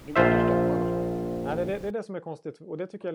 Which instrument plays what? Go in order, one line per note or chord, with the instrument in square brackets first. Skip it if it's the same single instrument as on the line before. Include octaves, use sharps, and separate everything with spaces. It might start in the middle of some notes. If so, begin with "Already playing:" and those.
[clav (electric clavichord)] A#1 F4 C5 E5